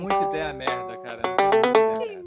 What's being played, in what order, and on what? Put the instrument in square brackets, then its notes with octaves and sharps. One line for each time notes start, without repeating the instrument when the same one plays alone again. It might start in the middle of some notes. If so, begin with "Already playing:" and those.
[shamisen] G3
F#3
F#3
G3
A3
B3
A3